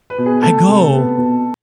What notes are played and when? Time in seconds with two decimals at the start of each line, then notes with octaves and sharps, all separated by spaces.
0.10 B4
0.18 B2
0.26 G#4
0.42 A3 A4
0.68 C3
0.93 B3
1.17 B2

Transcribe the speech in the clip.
I go,